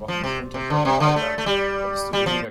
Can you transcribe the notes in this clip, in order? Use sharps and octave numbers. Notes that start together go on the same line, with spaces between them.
F3
C3
C3
D3
C3
D3
A3
A3
G3
G3
F3